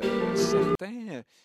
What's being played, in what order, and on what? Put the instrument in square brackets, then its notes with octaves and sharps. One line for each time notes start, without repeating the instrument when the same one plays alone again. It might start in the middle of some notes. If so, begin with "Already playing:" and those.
[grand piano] G3 A#3 [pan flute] G4
[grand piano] F3 A3
E3 G3
D3 F3